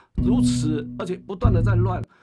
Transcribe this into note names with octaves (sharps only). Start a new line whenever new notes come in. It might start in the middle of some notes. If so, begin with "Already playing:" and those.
B2
A2